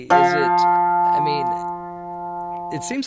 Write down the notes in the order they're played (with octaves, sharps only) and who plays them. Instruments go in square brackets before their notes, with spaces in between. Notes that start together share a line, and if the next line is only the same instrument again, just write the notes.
[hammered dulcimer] F3 F5